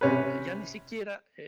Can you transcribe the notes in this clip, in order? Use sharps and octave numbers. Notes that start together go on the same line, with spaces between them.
C3 C#4 B4